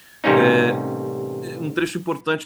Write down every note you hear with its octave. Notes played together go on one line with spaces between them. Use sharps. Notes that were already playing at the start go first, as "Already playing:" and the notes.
A1 C3 G3 A#3 C#4 D#4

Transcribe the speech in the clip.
É, um trecho importante